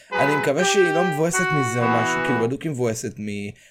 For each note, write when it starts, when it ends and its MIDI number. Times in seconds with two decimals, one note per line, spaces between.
0.11 0.44 54
0.11 0.44 56
0.11 0.44 68
0.11 0.44 71
0.58 1.17 67
1.33 1.79 66
1.81 2.43 52
1.81 2.43 59
1.81 2.43 66